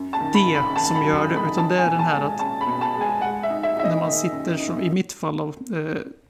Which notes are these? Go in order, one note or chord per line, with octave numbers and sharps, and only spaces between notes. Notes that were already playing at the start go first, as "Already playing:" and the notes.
Already playing: F#2
A5
D#3
B5
F#2
B5
D#3 A5
B5
F#3
D#6
D#3
B5
C#4 A5
G#5
B2
A5
G#3
C#4 A5
B5
B2
A5
G#3
G#5
G#3 F#5
E5
D#4
E5
D#4 E5
D#5
D#3
F#2
D#4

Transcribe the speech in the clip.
det som gör det, utan det är den här att när man sitter, som i mitt fall, och eh,